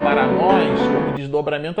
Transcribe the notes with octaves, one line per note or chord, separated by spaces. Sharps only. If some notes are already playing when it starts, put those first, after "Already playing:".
Already playing: C#2 F#2 D4
A3
B3
F#3
A3 C#4
C#2
B3
C#3